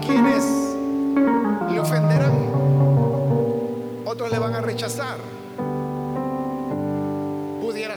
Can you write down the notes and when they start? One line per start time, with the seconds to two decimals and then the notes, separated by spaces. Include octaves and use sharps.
0.09 C#4
0.16 A#3
0.24 C#4
1.17 C#4
1.27 A#3
1.45 G#3
1.61 F3
1.78 D#3
1.91 D#3
2.04 D#3
2.16 C#3
2.29 A#2
2.54 C#3
2.80 C#3
2.97 A#2
3.13 C#3
3.30 A#2
4.32 A#2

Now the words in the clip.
quienes le ofenderán, otros le van a rechazar, pudiera